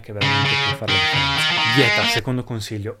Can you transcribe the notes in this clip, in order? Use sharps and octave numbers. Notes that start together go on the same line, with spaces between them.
C#3
C#3
D#3
C#3
D#3
F3
D#3
G#3
A#3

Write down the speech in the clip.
che veramente può fare la differenza. Dieta, secondo consiglio.